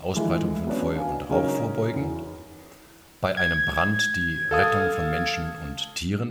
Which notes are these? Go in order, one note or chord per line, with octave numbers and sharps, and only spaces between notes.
E3 G#3 A3 F4
F#3 B3 C#4 D4
F5 G#5
C#3 F#3 C#4 D#4 A#4
E2
G#6
A4 F5 D#6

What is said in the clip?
Ausbreitung von Feuer und Rauch vorbeugen, bei einem Brand die Rettung von Menschen und Tieren